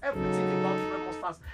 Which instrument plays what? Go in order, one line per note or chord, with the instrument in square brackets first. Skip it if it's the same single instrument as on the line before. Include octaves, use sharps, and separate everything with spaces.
[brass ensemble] C#3 F#3 [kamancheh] D#4 A4